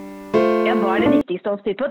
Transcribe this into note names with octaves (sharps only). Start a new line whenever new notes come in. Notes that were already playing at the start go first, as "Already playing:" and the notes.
Already playing: G3 D4
A3 F4 C5
F4
D4